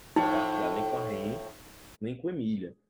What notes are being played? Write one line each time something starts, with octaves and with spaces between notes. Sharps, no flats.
F2 A2 D#4